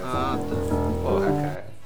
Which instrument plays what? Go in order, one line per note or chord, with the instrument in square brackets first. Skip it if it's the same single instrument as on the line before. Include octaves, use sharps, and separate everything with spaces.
[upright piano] E2
E1
E1
E1
E1
G3
D3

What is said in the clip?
Ah, tá. Porra, cara.